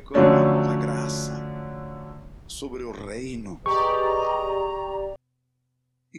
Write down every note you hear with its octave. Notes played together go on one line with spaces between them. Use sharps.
D3 F3 F#3 A3 C#4 D4
G4 G#4 B4 D5 D#5 A#5 C#6